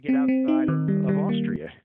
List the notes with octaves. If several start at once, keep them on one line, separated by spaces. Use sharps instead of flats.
C4
C4
D#4
D#3
G3
G3
A#3